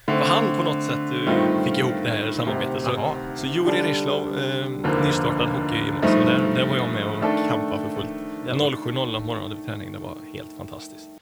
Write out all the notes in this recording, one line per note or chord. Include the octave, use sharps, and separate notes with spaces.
D3 A3 C4
G2 D#3 A3 C4 F4
D2 C3 D#3
D3 G3 D4 A4
F1 D#2 D3 F3 A#3
G2 F3 A3 D#4
D#3 A3 D4 A4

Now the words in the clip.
För han på något sätt uh, fick ihop det här samarbetet. Så, Jaha. så Juri Ryslov, eh, nystartad hockeygymnasium, och där, där var jag med och kampade för fullt. Jävlar. 07.00 på morgonen hade vi träning, det var helt fantastiskt.